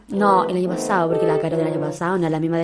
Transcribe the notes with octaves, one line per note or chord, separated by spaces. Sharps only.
E3 G#3 A#3 C4 B4
D#3 A3 B3 C4 D#4
G4 A4 D#5
D#3 F3 D#4 F4 B4 C#5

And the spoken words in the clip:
No, el año pasado, porque la cara del año pasado no es la misma de